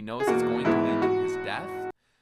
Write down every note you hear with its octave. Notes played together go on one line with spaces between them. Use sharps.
G#4
E2 B2 A#3 F#4
G#1 G#2 E3 G#3 B3 E4
F#4